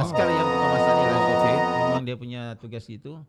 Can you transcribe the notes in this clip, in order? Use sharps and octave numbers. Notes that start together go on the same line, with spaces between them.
F2 B3 D#5 A#5